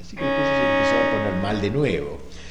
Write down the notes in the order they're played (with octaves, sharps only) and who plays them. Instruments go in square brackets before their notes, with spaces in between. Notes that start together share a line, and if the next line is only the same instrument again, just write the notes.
[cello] C#4 D#4